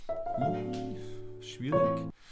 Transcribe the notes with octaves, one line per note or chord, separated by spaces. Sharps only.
E5
F5
E5
A2 F#3 A3 D4 F5
A2 E3 A3 C4 F4 C#5